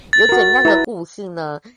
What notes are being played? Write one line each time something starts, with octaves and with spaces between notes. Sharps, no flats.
A6
F#4 A#4
E4 B4 A#5